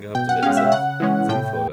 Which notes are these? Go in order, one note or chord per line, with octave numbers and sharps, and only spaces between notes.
B2 G5
F#5
G#3 C#4 F5
E5
C#3 F#5
E3 G#3 C#4
A2 G5